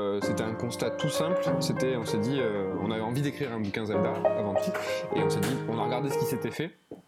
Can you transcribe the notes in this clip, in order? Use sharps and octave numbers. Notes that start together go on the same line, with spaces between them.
G2 F3 C5
C#5
C5
C#5
C#5
F2 C3 D#3 C#5
C5
A#4
C5
G2 F3
G#2 F3 C#5
D#5
D#5
C5
G#4
G#2 D#3 A#4
G#4
A#4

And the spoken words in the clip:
c'était un constat tout simple. C'était, on s'est dit, on avait envie d'écrire un bouquin Zelda avant tout, et on s'est dit, on a regardé ce qui s'était fait